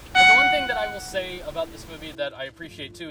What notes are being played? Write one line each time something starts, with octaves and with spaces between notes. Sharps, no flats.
F#5